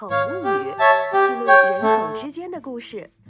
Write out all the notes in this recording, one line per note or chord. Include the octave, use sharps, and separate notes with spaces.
C#5 F5
G4
C#5 E5 A5
G4
C#5 G5
A3